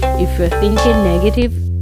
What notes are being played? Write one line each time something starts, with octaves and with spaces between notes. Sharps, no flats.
C4
G3 A4
C4 A4 D5 G#5 C#6